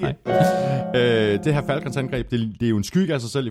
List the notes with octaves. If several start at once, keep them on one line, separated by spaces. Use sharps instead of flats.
G#2 F3 C5 C#5 D#5 F#5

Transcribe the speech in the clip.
Nej. Øh, det her Falcons angreb, det, det er jo en skygge af sig selv i